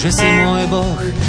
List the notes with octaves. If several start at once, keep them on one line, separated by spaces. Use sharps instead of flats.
G#3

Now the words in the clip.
že si môj Boh